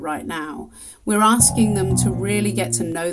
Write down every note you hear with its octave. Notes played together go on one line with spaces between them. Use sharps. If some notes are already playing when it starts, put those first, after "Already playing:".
F1
B1
A#2